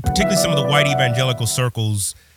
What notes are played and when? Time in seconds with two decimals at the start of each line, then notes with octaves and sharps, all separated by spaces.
0.04 D3 F#3 B3 E4 F#5
0.20 E5
0.37 D5
0.52 B4
0.65 D5
0.77 E5
0.89 F#5
1.01 E5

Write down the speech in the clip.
particularly some of the white evangelical circles